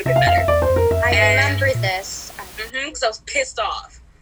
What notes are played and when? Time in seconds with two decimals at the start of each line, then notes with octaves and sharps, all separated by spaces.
0.05 C3 E5
0.16 F5
0.26 F2 F5
0.37 E5
0.47 E2 D5
0.62 C5
0.70 F2
0.76 A#4
0.91 F2 E5
1.05 F2
1.12 E5
1.19 G2
1.75 A#2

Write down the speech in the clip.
have been better I And- remember this. I, mm-hmm because i was pissed off